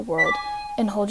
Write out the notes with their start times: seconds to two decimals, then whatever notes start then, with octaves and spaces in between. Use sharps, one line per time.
0.17 B6
0.25 D6
0.32 G#5